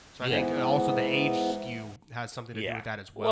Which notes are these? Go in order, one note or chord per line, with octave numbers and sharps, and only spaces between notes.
G#2 E3 B3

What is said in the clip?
So I Yeah. think also the age skew has something to do with that as well.